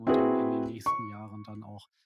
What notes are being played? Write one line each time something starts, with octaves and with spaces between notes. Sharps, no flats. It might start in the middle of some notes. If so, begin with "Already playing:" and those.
C4 E4 F#4 G#4 B4
C#6